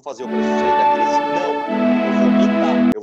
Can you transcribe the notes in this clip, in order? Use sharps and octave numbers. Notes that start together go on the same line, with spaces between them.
A3 D4 F#4 A5
A4
G#3 B3 E4 E5